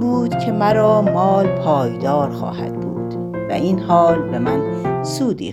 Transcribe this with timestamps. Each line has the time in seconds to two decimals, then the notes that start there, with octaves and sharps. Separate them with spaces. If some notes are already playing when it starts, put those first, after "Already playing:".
Already playing: A2
0.13 F3
0.32 C3 F5
0.51 F3
0.70 C3 E5
0.88 F3
1.06 C3 D#5
1.26 F3
1.45 C3 C#5
1.64 F3
1.82 A#2
2.01 F3
2.20 A#2
2.39 F3
2.58 A#2
2.77 F3
2.96 A#2
3.15 F3
3.34 A2 C5
3.52 F3
3.72 A2
3.90 F3
4.08 A2 B4
4.28 F3
4.46 A2 A4
4.66 F3
4.84 C3 G4
5.03 D#3